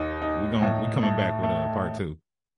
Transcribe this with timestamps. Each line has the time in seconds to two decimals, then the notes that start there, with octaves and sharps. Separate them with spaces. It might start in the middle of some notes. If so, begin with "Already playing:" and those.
Already playing: D#2 D#4
0.22 D#4
0.62 A2
1.03 A3
1.43 A3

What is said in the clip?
We're gonna we coming back with uh part two.